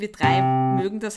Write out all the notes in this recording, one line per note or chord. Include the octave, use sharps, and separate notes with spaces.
C3